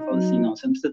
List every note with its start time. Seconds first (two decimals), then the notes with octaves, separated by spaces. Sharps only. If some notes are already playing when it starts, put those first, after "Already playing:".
Already playing: D#4
0.12 F#3